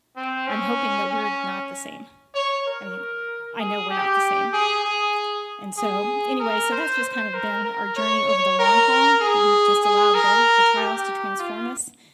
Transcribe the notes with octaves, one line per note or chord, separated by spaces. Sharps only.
C4
C#4
C#4
C#5
A#4
G#4
G4
G#4
G#4
G#4
A#4
C5
C5
A#4
A#4
C#5
C#5
A#4
G#4
G#4
A#4
G4
F4